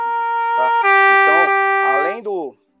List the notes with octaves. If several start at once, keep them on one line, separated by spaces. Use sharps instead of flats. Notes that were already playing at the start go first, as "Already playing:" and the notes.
Already playing: A#4
G4
G4